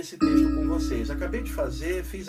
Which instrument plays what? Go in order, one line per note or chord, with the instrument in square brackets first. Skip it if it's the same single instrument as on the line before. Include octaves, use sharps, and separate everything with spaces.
[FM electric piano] A#1 C#4 D#4 D#6 E6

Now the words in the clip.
esse texto com vocês. Acabei de fazer, fiz